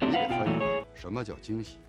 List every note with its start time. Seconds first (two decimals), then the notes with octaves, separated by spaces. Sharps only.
0.02 F#3 A3 C4 D4 G4
0.14 B4 F5 F#5
0.29 B2 F4 G5
0.46 A#2 E3 F#3 A3
0.60 G#4 C#5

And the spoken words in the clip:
你给翻译翻译，什么叫惊喜？